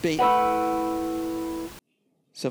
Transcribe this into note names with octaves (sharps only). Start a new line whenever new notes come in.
A3 E4 B4 F#5